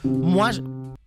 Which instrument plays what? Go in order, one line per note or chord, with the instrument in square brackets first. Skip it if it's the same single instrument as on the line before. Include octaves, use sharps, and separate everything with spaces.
[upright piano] C3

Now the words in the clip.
moi, je,